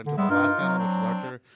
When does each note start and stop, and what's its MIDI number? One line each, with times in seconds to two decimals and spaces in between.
0.06 0.16 50
0.17 0.27 55
0.17 0.29 56
0.17 0.29 59
0.17 0.29 76
0.30 0.50 43
0.30 0.77 63
0.30 0.77 65
0.30 0.77 70
0.59 1.19 54
0.78 1.29 60
0.78 1.29 62